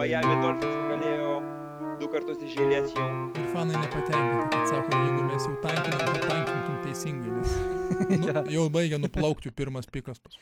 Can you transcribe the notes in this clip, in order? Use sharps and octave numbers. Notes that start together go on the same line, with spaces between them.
C3 E4
D3
D#4
E4
F4
E4
C#3 E4
E4
C3
F4
B2 F4
F#4
A#2
B2
A#2 F#4
A#2 F4
D#4
A#2
E4
C3 F4 F#4
G#4
E3 G#4
F3 G4
E3
F3
E3
F3
E3
F3
E3
F3
F#4